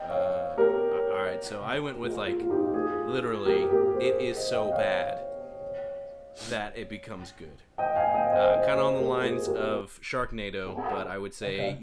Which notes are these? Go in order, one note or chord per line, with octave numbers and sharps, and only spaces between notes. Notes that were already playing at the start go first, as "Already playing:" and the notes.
Already playing: D#5 G5
C#5 F5
G4 A#4
F4 G#4
F4
F4
D#4 G4
F4 G#4
G4 A#4
G4 A#4
G#4 C5
C5 D#5
D#5 G5
C#5 F5
D#5 G5
F5 G#5
D#5 G5
C5 D#5
C5 D#5
G#4 C5
G4 A#4
F4 G#4
G4 A#4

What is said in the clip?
Uh, all right, so I went with like literally, it is so bad that it becomes good. Uh, kind of on the lines of Sharknado, but I would say Okay.